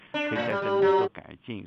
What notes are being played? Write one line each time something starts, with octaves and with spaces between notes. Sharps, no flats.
D4
A2
G3
G3
F#3